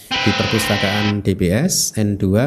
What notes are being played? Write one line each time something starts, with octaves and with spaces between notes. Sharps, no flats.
C4 B4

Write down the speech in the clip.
di perpustakaan DBS N2